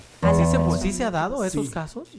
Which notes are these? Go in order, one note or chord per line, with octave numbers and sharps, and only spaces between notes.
E2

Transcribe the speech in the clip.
¿Sí, se, ¿Sí, se, ha dado esos casos?